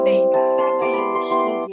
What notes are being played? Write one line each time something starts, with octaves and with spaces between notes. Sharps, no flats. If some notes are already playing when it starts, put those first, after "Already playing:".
Already playing: G3 C4 E4
G3 C4 E4 A5
C6
G3 B3 E4 D6
B5 C6
C6
G3 B3 E4 C6
D6
C6